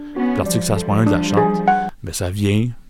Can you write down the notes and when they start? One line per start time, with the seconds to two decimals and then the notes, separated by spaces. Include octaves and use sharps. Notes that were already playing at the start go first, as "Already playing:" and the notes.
Already playing: D4
0.16 B3 C#4 F#4
0.46 F3 G3 D5
0.76 A4
1.06 D4
1.37 G#4
1.68 F#5